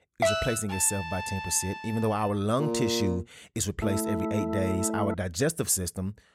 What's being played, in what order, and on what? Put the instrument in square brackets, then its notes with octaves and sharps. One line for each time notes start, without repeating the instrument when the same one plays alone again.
[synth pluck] E5 [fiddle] E6 F#6
[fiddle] A5
[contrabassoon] A#2
[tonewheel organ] A3 E4